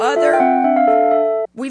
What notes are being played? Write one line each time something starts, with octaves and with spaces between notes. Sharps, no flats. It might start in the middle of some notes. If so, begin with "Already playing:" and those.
Already playing: A4
F4 E5
G5
C4 F#5
D4 E5
F5
A4 E5
A4 E5